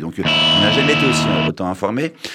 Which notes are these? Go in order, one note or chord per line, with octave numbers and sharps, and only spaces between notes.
D#2 E4